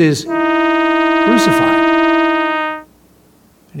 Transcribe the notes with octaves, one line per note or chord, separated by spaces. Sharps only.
D#4 E4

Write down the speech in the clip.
is crucified. And